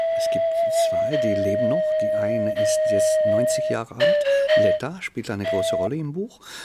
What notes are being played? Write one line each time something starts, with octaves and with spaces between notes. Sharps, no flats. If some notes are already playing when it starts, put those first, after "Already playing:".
Already playing: E5
D#5
D#5
D5
C#5
D#5
E5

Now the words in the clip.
Es gibt zwei, die leben noch. Die eine ist jetzt 90 Jahre alt. Letta spielt eine große Rolle im Buch.